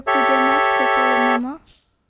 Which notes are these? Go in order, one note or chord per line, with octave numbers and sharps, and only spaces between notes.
G4 A4 C#5 E5